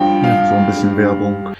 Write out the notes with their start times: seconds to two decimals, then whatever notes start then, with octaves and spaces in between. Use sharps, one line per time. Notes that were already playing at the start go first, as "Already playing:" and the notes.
Already playing: G2 F3 G5
0.24 F5
0.73 G2 G3